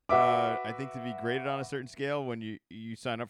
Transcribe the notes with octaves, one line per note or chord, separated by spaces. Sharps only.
F#4 B4 E5 D6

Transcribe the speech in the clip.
Uh, I think to be graded on a certain scale when you you sign up